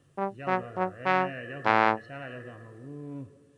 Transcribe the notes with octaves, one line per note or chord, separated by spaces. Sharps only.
G3
F#3
F#3
F#3
A2